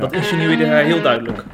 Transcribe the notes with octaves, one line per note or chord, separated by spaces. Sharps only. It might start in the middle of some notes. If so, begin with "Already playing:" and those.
F#3
G#3
F#3
G#3
A#3
G#3
A#3
G#3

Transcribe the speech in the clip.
dat insinueerde hij heel duidelijk.